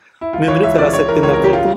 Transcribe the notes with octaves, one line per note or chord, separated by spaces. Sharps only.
E4
C#2 F4
E3 C#5
C#2 E5
C#3 D5
C#2 C#5
E3 A#4
C#2 C#5
A#4
C#3
G4
F4